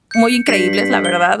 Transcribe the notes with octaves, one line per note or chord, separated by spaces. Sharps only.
G6 C#7
G2 B6 C7 F#7
B6
G7